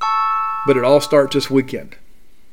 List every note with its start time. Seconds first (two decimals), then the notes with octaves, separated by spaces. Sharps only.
0.01 A5 C#6 E6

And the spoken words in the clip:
But it all starts this weekend.